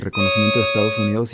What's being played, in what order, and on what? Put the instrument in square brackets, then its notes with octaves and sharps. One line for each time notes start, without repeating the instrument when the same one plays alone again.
[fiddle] C#5 D#6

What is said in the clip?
reconocimiento de Estados Unidos